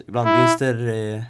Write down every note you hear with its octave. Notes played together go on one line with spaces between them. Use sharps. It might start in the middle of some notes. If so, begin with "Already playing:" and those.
E4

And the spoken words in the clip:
Ibland vinster är,